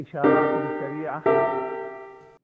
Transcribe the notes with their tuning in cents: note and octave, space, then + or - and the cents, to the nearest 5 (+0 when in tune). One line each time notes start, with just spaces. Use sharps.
D#4 -45 G4 +0 A#4 -25
G4 +0 A#4 -40 E5 +10